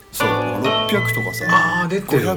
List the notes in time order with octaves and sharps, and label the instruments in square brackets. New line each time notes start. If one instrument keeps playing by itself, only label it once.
[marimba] A2 [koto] B3 D4 D5 [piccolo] C#6
[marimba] F#4 C5 [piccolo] G#5
[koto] A3 D#5 [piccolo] G7
[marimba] A#2 [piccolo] B6
[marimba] E3 F3 D#4 [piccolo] A6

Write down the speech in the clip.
そう。なんか600とかさああ出てるわ。